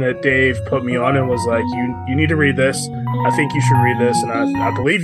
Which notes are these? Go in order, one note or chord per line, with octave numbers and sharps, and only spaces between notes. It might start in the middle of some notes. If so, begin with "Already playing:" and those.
Already playing: C#5
F3
F2
G#2
B3
F3 D#5
F5
G#2
B5
F#2 A#5
B3
F3 F#5
F#2
F#2
F#3
C#3
A#3
B2
B5
B3
A#5
F#3 G#5
B2
A#5
G#2 G#5
A#3
F3
C#4
G#2 A#5
B5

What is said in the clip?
that Dave put me on and was like, You you need to read this. I think you should read this. And I I believe